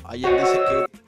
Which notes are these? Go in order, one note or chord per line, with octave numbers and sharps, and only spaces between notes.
F#4 C5 C#5 D#5
E6